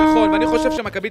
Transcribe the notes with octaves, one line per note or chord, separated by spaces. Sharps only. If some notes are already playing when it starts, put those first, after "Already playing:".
Already playing: D#4